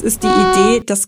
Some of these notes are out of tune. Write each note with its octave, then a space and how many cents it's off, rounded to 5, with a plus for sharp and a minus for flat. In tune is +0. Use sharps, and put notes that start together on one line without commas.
F#4 +10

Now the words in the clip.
ist die Idee, das